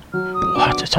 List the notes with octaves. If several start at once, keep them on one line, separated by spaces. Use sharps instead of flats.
F#3 F6
D#6
B3 D4 F#4 D6
D6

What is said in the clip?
Boah,